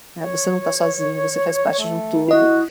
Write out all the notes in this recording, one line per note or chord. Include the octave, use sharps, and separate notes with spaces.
C#5
A3
E4 F#4 D#5